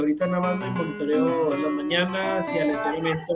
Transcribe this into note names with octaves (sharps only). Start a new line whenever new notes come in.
C#5
G#3
B2
G#3
C4
C#3
F#3
F#4
F3
E4
D4
A3